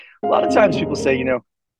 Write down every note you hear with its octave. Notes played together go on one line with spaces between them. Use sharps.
G#3 F5
D#5
F2 F5
F1
A#3